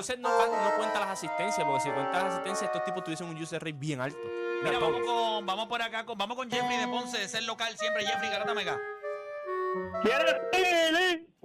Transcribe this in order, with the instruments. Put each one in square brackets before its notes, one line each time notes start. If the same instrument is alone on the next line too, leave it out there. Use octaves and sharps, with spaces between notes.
[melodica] A#3 A#4 C5 A5
D#4 A4 D#5 E5
D#5 G5 B5
[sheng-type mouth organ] D#4 F5
C#4 G4 A4 D5
F#4 D#5
[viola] F4 A#4
[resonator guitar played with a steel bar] B3
[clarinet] D#5
G5
G#4
G#4
D5
F#4
F#3
E5
C5
A#4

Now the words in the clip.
user no, no cuenta las asistencias, porque si cuenta las asistencias, estos tipos tuviesen un user rate bien alto. Mira, vamos con, vamos por acá, con, vamos con Jeffrey de Ponce, de ser local siempre. Jeffrey, Garata Mega. ¿Quieres Pili?